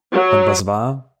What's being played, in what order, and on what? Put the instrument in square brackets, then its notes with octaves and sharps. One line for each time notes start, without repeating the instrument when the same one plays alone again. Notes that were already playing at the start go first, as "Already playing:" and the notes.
[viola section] F#3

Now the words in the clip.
Und was war?